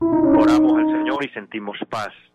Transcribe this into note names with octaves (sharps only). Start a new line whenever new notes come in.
E4
D#4
C#4
D#4